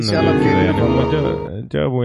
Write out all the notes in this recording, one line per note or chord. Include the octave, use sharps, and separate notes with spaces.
D2 C3 D#3 F#3 G#4
A4
D#2 C#3 E3 A#4